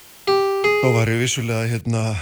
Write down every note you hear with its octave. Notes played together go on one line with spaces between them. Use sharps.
G4
G#4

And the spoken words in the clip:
Þá væri vissulega hérna,